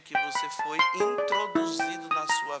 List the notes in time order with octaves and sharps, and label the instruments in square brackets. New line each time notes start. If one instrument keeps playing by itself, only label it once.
[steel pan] G5
B5
A5
C6
G#4
D5
B5
E4
G5
D#6
A#5